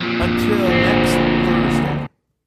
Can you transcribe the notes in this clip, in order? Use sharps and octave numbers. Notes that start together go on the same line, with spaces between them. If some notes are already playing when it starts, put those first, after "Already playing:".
F2 A#2
G#2
G#1 D2 C4